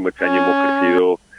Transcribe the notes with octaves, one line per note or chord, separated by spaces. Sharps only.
C#4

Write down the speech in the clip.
Este año hemos crecido,